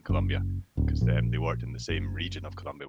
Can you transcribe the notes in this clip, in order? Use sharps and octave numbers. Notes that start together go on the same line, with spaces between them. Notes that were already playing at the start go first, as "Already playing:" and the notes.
F#1
D1
A#1
F#1